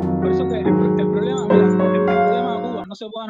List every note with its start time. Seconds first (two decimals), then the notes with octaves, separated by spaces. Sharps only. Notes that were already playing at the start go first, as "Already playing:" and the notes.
Already playing: F2 D#3 F#3 F4
0.22 F#4
0.65 G#2 D#3 F#3 G#4
1.50 G#2 F#3 C5
1.79 C#5
2.08 F5